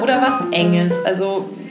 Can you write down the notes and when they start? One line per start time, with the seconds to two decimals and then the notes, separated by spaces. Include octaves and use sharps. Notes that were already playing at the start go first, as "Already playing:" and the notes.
0.13 C#4
0.28 D#6
0.40 F3
0.60 G#3
0.90 B4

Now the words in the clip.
oder was Enges. Also